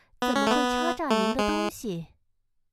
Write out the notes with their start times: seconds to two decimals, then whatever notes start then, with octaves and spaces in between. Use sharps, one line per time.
0.22 B3
0.36 C#4
0.47 A3
0.51 B3
1.10 A3
1.39 G#3